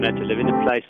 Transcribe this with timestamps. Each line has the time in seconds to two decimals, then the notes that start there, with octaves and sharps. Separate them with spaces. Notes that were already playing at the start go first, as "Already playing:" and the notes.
Already playing: E2 C3 E3 G3 D4
0.41 D3 A3 C4 G4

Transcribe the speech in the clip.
know, to live in a place